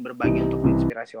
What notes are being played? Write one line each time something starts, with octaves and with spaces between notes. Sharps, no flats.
C2 C3 E3 D#4
C2 C3 E3